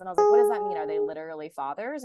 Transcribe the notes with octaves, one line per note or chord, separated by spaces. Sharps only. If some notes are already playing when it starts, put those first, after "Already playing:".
G#4